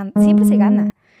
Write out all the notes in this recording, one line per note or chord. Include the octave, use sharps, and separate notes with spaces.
G#3